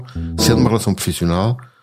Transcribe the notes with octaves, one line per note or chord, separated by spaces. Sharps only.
E2
D#3 F#3 A3 E4